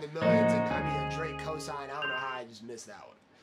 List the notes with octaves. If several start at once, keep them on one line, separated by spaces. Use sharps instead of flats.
A2 F3 G#3 A#3 D#4 F#4 C5 D#5
D2 C#4 G#4 G#5
C6 G6 F7